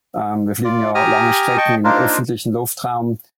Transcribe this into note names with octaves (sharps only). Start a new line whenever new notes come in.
F4 D5
G4 G#5 A#5 D#6 F6
D#5 G5 A5 C#6
A#3 D4 D#4 F4 A#4 C5